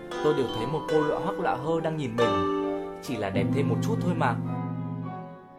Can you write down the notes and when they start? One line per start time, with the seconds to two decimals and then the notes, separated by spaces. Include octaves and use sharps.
0.11 B3 F4 G5
0.49 D#4 B5 C#6
0.88 B4
2.18 D4 G4 A4 D5 G5
3.34 A#2 E3 F3 G#3 B3 C4